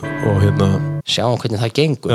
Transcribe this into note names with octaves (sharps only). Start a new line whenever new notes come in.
G1 D3 E4 C#5 G6 B6